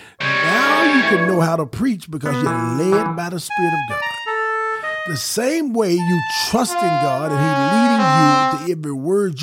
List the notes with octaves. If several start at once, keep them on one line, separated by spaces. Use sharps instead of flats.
G3 G#3 C#5
C#4 D#4 A4
G2 E3 A3
B3
E3
E3
G#5
D5
A#5
A4
D#5
A5
F4
C#4
C4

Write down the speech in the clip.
now you can know how to preach because you're led by the Spirit of God. The same way you trust in God and He leading you with the every word